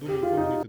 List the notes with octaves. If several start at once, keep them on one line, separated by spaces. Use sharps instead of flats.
G4
F4
D#4